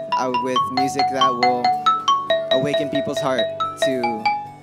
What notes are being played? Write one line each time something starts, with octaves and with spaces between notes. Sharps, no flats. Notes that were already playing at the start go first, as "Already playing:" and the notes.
Already playing: E5
B5
B5
C#6
F#5
F#5
C#6
F#5
F#5
E6
C#6
E5
E5
E5
E5
E5
E5
E6
E5
G#5
G#5